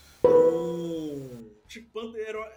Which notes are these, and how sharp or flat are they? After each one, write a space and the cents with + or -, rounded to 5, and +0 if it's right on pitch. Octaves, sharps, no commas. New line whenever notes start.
B4 -10